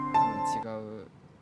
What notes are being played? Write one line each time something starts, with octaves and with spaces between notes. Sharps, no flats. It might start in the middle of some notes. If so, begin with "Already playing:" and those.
Already playing: D3 C4 C6
A5